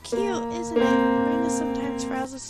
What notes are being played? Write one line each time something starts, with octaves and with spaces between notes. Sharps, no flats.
A#3
A#3
C4